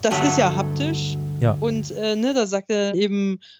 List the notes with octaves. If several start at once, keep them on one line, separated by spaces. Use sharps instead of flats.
D2 G2 D3 F#3 A3 F#5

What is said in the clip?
das ist ja haptisch. Ja. Und äh, ne, da sagt er eben,